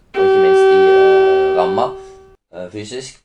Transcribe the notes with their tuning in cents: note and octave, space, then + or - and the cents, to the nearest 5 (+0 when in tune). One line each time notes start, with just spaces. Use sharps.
G4 -35